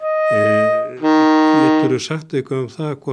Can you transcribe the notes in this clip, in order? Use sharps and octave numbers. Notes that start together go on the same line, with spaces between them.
D#5
D#3